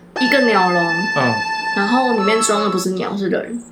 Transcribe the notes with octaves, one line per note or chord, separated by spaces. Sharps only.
A5
C#5 E6